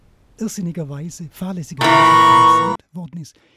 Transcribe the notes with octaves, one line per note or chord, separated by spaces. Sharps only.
A#2 E3 A#5 B5 C#6